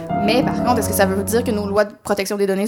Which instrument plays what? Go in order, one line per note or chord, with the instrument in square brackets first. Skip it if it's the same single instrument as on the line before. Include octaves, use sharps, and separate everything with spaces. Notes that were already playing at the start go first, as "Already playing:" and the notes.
Already playing: [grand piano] E3
C#2 F5
D#3
C#2
F#2 E5
F#2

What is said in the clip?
Mais par contre, est-ce que ça veut dire que nos lois de protection des données